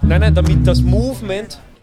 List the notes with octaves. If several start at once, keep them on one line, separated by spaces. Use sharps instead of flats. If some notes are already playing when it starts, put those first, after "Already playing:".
D#2 D3 G#3
D3
D#3
D#3
C2 B2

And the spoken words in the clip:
Nein, nein, damit das Movement,